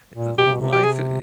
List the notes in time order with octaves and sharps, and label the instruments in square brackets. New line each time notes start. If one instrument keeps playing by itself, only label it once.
[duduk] A#2
[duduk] B2 [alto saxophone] G4
[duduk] C3
B2
C3
[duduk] B2 [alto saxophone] G4
[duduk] C3 [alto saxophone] G#4